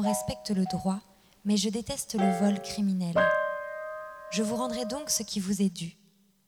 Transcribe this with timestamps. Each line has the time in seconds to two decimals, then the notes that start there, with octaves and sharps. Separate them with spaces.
0.03 D#5 F#5 A5 B5
0.66 F#5
2.18 G4 A4 C#5 F5
3.15 D5 D#5 C6 G6 G#6